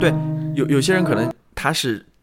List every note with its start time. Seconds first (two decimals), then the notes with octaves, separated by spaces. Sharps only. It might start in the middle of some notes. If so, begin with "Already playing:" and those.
Already playing: C3 D#3 D#4
0.92 E4
1.04 D#4
1.16 E4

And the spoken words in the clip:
对有有些人可能他是